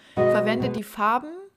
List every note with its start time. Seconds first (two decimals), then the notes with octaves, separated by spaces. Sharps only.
0.17 B2 G#3 B3 F#4 D#5
0.60 B2 G#3 B3